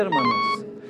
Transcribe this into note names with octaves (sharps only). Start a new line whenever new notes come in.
A#5
C#6
C6
C#6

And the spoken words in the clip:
hermanos.